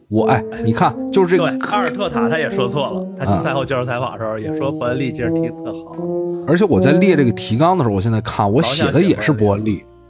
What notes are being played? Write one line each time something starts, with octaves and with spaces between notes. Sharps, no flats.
A3
A#3
C4
C4
B3
A#3
G3
F#3
E3
D#3
D#3
E3
F3
F#3